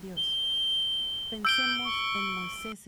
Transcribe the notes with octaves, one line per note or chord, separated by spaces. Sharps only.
G7
E6 G6 D7 G7
C#6